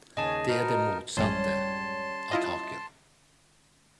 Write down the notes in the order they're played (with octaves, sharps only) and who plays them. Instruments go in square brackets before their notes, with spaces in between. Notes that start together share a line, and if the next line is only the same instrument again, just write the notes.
[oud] D#2 C#3 [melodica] G#4 G#5 [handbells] D#5 A5
[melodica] D#4 A#4 [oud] F#4 B4
[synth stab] A1 F#2 G#3 [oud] G3 C#4 [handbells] C#5 [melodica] A5 C6
[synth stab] E4 F4 D#5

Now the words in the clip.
det är det motsatta av taken.